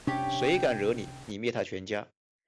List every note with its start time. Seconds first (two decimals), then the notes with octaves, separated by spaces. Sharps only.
0.07 C3 C#4 D4 G4 C#5
0.46 G5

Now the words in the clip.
谁敢惹你，你灭他全家。